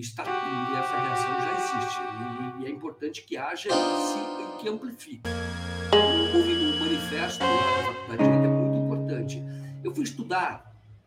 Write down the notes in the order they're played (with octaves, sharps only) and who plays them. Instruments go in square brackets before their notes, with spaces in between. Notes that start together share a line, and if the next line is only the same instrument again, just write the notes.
[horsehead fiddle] F#4 G4
[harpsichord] B3 D4 D#4 F4 G4 C5
[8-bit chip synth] F2 A#3 G#6
[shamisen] G#3 [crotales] F#7
[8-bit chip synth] F#2 C#4 F#4 [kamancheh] C5
[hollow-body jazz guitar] C#3 G#3 D#4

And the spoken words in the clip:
está, e essa reação já existe. E, e, é importante que haja e que, se, e que amplifique. O, o manifesto lá da Faculdade de Direito é muito importante. Eu fui estudar,